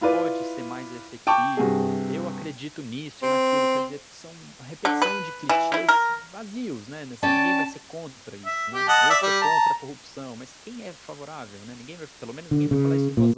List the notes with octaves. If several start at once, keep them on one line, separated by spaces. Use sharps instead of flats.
E4 F4 B4 D5
G5 A5 C#6 D6
G2 C3 F#4 G#4
C4
D3
B4
E3
E4
A#4
C#4 D5 G5 A5
E5
G4
D#5 F#5 A5
D5 E5
G3
A5 A#5
D3
C#3
A#2